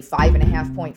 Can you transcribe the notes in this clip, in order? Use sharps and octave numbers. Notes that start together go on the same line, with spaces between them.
C#2
C3